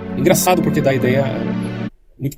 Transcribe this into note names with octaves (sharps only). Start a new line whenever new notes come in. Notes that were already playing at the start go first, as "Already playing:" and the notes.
Already playing: F#2 F#3 A3
C5
A#2 F#3 A3 D4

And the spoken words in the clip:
Engraçado porque dá a ideia é, muito